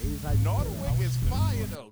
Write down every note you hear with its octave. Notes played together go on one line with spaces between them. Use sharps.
G#3
G#2 A#3
E3 G#3
B2
E1
G1